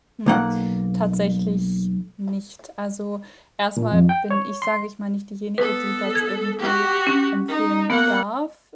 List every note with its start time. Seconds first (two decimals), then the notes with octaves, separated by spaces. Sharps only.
0.26 B1 A#3 F#5
3.77 A#2
3.92 F2
4.09 G5
4.31 C#5
4.62 C6
5.58 B3 A4 B4
6.15 G#6
6.59 F#4 G4
7.07 C#4
7.48 D#4
7.90 A#3 B3 F#5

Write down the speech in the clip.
Hm. Tatsächlich nicht. Also erstmal bin ich, sage ich mal, nicht diejenige, die das irgendwie empfehlen darf.